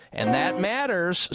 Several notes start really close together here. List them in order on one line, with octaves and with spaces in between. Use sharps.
C4 D#4 F#4